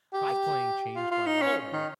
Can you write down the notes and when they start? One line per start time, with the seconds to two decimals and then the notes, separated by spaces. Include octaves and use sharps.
0.13 G4
0.96 F4
1.11 F4
1.26 D#4
1.42 C#4
1.73 D#3